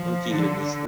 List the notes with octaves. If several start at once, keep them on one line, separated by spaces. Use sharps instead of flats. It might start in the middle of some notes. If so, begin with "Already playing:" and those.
Already playing: F3
D3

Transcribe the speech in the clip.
und die Hellenisten,